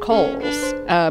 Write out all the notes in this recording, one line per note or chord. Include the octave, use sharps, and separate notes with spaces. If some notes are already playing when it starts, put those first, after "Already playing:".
Already playing: G#4
C#4 A4
D4 B4
C5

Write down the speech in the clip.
Coles, uh,